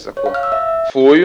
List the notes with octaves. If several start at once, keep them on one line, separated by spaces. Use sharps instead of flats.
C#5
F5
F6
E6
E5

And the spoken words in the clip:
sacou? Foi